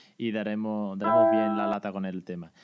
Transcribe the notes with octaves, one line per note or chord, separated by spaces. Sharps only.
E4 G5